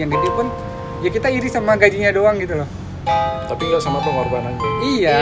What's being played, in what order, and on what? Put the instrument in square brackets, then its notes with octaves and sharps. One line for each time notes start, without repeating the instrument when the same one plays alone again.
[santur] A#3 C5 A#5
[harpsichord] G#4 [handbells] C5 E5 D#6
[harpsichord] A#3 [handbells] D6
[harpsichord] E3
[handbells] G5 A5
A4 C6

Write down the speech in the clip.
yang gede pun ya kita iri sama gajinya doang gitu loh. Tapi nggak sama pengorbanannya. Iya,